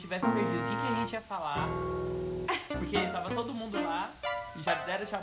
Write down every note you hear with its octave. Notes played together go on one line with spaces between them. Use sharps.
A#2 A3 A#3 C4 A#4
E1 B1 C#6 F6
C2 D4
F2 F#3 A3 D#4 F5 F#5
A2 B3
D4 D#4 F4
D5 F5 B5
C5 D#5 E5 F#5 G5 A5